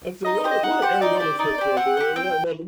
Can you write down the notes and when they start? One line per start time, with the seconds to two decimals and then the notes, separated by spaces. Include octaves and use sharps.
0.25 D#4 D#5
0.44 G4 C5
0.51 D#5
0.63 D#4 F#5
0.82 G4 C5
1.01 D#4 D5
1.20 G4 C5
1.39 D#4 D5
1.58 G4 C5
1.77 C4 F#5
1.97 G4 C5
2.16 C4 G5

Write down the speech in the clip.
I said, "What? Did, where did areolas come from, man?